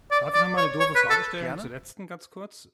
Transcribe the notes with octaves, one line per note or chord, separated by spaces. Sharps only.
D5
D5
C#5
C#5
B4
A4